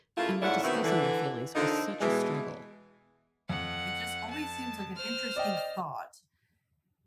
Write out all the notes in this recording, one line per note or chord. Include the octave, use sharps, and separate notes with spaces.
C#3 A3 A#3 E4 F4
G#2 A3 C#4 E4 D5 F#5
B2 D#3 E3 A3 B3 C4
D3 E3
D3 F3 A#3 D4 D#4 A4
B2 E3 G#3
F2 F#5
A5
C5 F6
D5 D#5 G5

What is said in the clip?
and why discussing their feelings was such a struggle. It just always seems like an interesting thought